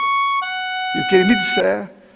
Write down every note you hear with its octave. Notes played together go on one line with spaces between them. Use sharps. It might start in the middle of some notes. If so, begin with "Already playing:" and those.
Already playing: C#6
F#5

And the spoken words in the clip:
E o que ele me disser